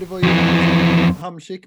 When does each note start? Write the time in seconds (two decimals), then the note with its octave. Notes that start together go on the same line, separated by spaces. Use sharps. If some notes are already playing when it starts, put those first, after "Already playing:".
0.23 F2 E3